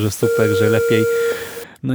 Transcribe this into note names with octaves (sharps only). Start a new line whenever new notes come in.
A#4